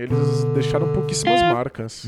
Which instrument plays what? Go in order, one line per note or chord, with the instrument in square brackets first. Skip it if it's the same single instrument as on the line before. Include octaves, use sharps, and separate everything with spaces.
[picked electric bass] B2 [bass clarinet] D3
[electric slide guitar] F4